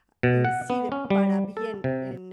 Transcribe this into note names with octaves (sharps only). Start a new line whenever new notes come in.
B2
F#5
B3
C#4
G3
A4
C3